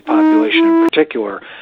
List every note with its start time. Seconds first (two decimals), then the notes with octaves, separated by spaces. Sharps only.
0.07 D#4
0.53 E4